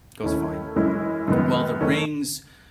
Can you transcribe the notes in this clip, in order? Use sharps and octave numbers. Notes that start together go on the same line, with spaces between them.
D#2 D#3 A3 C#4 E4
F#2 E3 G#3 C#4 E4
F#2 D#3 G#3 B3
D#3 A3 C#4